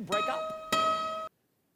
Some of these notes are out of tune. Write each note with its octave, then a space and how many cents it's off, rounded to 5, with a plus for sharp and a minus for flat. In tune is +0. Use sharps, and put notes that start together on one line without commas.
D#5 +30
D#5 +45